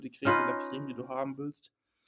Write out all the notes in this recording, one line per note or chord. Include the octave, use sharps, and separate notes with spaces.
C#4 D#4 F4 B4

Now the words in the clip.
die Creme de la Creme, die du haben willst.